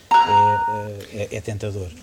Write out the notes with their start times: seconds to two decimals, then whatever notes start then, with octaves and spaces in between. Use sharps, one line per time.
0.11 A#5 F#6